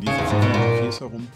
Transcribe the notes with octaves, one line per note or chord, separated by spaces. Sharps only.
C#3
E2
G#2
B2
A#2